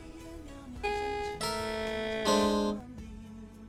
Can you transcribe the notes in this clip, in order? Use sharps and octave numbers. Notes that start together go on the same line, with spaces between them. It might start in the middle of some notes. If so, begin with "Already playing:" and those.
G#4
A3 A#4 E5
G#3 D4 C5